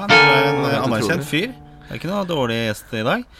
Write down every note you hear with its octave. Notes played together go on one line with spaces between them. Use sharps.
D3 A#3 A4 G5 G#5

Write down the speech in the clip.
ja, du er en Ja, er eh, anerkjent fyr. Det er ikke noe dårlig gjest i dag.